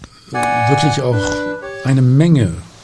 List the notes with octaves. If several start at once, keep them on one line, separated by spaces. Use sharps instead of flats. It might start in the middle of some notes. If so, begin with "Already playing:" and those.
D5 F#5 G#5
D4 B4
G4 C#5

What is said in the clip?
wirklich auch eine Menge,